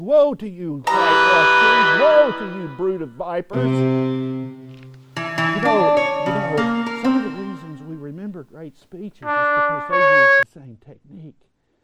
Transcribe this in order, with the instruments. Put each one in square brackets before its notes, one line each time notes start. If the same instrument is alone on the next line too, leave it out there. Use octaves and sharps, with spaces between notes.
[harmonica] E3 G3 D#5 [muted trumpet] B4 [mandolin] A#5
[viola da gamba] C3
[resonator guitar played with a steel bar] E3
E3
D4
C#5
C#3
A#3
A#4
C4
[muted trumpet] D4
C#5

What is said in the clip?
Woe to you, whitewashed tombs! Woe to you, brood of vipers! You know, you know, some of the reasons we remember great speeches is because they use the same technique